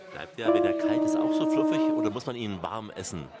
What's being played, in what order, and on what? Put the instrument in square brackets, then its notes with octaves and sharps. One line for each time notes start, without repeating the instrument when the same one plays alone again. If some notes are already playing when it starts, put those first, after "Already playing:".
[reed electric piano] E4 D5 [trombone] F4
[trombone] D#4